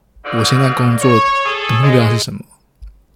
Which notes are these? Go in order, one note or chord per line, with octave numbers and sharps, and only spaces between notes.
G#2 B2 D3 D4 D#4 F4
C#5
G#4 A4
G#3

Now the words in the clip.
我现在工作的目标是什么，